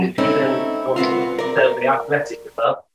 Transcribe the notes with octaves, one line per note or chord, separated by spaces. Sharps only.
A3 C4 C#4 D#4 E4
C2 B3 C4 F4
A#4 D5